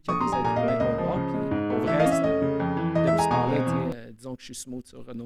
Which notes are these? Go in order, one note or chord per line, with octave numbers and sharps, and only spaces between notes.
A#1 C#6 D#6
A#5 C6
G3
G#5 A#5
A#2 G#5 A#5
D#5 F5
A#3
E5
C#2 D#5
F3
C#3
G#3
G#2
A3
E3 E5
D#5 F5
C#4
E5
F1 D#5
C#3
F2
E3
E2 D#5
E5
G#3
G#5 A#5
B2 G#5 A#5
C4
E2